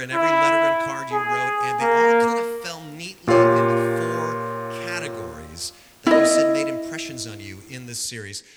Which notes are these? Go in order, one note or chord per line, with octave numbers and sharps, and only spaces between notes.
E4
G#4
A#3
A#2 F4 G4 C#5
E4 D#5